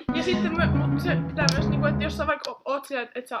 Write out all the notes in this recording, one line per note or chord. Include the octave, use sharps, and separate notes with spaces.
B3
G#3
E2 C#3 G3
C#4
C#4
E3
E3
D#2 C#3 G#3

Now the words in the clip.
Ja sitten, mut se pitää myös, niinku, että jos sä vaikka oot siellä, että sä